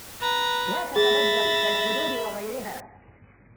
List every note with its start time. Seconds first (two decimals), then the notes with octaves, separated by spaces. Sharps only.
0.21 B4 A#5
0.96 G#4 E5 B5 A6 A#6